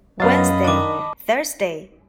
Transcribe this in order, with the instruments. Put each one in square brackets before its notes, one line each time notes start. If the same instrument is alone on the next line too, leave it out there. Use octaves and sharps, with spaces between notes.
[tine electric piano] F#2 F5 A6 [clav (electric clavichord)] F#3 B3 [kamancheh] D#5 B5
[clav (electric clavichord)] D#3 D4 [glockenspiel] A5 D6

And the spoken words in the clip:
Wednesday, Thursday,